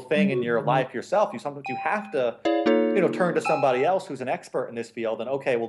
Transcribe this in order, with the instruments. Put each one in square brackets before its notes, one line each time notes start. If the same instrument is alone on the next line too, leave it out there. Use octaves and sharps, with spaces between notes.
[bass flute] G3
F#4
E3
D3
[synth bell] G5 D#7
E4 G#4 C#5 D5 F5
A#3 D#4 F4 A4 C#5
G5 G#5 E6 D#7 E7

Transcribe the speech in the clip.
thing in your life yourself. You sometimes you have to, you know, turn to somebody else who's an expert in this field and okay, well